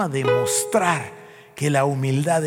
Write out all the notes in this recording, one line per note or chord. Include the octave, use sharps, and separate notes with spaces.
G#4 B4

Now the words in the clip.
a demostrar que la humildad